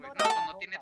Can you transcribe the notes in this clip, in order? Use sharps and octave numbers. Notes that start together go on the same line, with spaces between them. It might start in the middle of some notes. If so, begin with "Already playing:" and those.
D#5
A4
A5